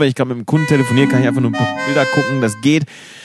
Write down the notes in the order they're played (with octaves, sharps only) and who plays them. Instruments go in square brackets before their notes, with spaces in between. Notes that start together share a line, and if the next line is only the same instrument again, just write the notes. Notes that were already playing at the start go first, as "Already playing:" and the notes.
[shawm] B4
[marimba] G#3 B3 C#4
[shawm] D#5 [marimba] F#5 A5
[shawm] C5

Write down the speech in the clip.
Wenn ich gerade mit dem Kunden telefoniere, kann ich einfach nur ein paar Bilder gucken. Das geht.